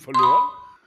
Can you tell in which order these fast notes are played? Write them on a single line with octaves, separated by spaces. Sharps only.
C6 D#6 B5